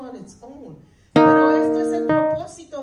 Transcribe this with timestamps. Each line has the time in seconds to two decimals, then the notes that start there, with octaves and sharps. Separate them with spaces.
1.16 A#3 D#4
2.09 D#4